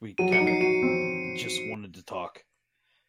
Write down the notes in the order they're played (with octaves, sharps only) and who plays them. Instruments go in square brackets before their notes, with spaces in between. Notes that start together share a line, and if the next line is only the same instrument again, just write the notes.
[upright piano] F#3 [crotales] D#7
[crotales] C#7
[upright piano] D#4
[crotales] C7
[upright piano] F#4 [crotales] D#7
[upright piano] C4